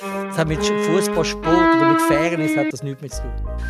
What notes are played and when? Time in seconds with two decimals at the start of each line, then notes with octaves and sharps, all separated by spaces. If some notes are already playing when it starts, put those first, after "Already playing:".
Already playing: G3
0.53 G#3
1.44 E4
2.33 D#4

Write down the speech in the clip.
das hat mit Fußballsport oder mit Fairness hat das nichts mehr zu tun.